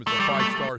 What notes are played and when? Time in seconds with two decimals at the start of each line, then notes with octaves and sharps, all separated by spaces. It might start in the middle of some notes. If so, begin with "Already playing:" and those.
0.07 A3
0.20 G3
0.40 A3